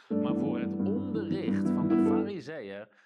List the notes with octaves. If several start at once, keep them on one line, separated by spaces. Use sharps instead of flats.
G2 A3 D4
E3
B3
E3
G2
G2
G2
E3
E3
G2
E3 B3 E4
E3
B3 E4
G2
A4